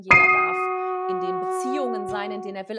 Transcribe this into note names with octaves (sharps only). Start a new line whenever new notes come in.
F#4 D#6 C7 D#7